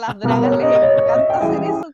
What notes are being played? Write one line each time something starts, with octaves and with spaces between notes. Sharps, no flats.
B2 G3 B3 G4 A#4 B4
C#5
D#5
C#5
D#5
E5
G5
E3 G3 C#4 G#4 G#5